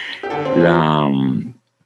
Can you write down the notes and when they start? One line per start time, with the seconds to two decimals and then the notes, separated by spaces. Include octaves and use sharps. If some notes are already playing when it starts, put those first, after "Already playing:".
0.23 G4
0.30 D3 A4
0.45 C4
0.60 F3